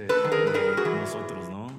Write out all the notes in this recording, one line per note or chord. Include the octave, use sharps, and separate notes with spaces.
A4 B4
D#3
G#4 A#4
B4
G3 G#4 A#4
F#4 G#4
E3